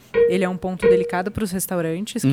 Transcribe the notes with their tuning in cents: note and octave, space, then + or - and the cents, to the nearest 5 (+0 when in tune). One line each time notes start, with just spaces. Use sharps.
A#4 +15
A#4 +25